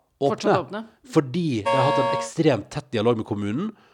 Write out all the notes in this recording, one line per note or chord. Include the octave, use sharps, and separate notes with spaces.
A#3 C#5